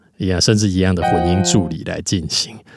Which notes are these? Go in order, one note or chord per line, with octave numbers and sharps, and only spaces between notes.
F3 D#5 F#5 G5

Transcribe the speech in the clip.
一样甚至一样的混音助理来进行。